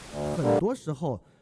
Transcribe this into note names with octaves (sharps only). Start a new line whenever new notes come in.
D2
D3 G3 A#3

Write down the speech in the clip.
很多时候